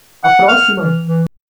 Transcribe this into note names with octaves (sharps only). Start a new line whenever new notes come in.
F#5
F6
E3
E3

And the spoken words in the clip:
A próxima